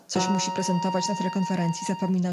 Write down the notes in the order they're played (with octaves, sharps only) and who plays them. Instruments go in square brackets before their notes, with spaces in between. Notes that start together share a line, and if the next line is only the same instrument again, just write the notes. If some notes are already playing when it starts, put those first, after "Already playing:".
[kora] F#3 [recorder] A#5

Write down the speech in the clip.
coś musi prezentować na telekonferencji, zapomina,